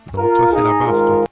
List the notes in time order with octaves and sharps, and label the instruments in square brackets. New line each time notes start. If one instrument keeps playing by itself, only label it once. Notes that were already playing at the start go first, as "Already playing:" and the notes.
[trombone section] F4 A#4
D#4 G#4
G#2 D#3 G#3 F4 A#4